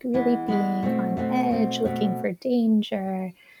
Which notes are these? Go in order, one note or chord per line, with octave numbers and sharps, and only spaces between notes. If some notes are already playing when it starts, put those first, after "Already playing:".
E3 G#3 B3
E3 G#3 B3
B2 A3 C4
B2 A3 C4
B2 A3 C4
B2 A3 C4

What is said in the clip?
really being on edge looking for danger